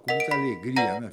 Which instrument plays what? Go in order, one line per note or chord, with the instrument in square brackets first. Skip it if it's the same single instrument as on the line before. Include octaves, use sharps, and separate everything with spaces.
[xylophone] A#4 D#5 F#5 B6
D7
B5 B6
B4 D5 F#5 A#5 A#6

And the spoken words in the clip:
com muita alegria, né,